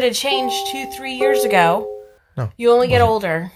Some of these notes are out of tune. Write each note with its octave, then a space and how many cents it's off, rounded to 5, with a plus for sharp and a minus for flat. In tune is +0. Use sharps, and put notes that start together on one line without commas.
G4 +10 G5 +0
G#4 +15 C5 +0 F#5 +45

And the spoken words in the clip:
going to change two, three years ago. No, You only get older.